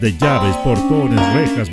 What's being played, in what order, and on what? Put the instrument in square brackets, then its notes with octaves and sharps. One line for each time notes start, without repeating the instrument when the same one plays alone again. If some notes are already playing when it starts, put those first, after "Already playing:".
[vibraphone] A#3 D5 D#6 [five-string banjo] C4
[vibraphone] C#4 D4
[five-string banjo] A#3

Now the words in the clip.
de llaves, portones, rejas,